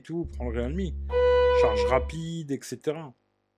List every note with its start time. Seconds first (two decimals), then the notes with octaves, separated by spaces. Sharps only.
0.24 C#2
1.11 B4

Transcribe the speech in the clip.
tout, prends le Realme. Charge rapide, etc.